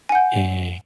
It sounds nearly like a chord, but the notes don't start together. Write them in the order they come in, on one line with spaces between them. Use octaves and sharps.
G#5 F#5 G6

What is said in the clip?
eh,